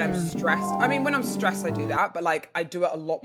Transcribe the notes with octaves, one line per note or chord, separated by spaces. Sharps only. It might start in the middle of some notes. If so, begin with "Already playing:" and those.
Already playing: D3 F5
G3
C6
F5
G5
D3 A5
G3
A2